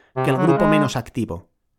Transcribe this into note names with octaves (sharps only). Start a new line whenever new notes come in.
C3
C3
F#3
C#3
G#3